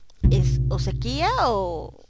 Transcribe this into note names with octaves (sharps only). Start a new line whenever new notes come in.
A#1 C3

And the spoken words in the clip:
Es o sequía o